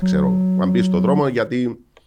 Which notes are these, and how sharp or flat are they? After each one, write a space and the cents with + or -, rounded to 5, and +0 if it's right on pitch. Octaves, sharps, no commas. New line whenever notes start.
F#3 +5